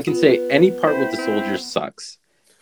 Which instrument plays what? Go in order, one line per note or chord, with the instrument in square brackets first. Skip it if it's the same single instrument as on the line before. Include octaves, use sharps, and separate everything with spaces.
[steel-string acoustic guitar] B3 [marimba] F4
[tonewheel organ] E4 G5 B5 [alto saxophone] C5
[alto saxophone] C4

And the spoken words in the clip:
can say any part with the soldiers sucks,